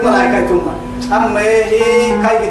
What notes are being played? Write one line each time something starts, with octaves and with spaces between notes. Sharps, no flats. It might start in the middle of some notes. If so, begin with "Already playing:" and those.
B3
A3
G#3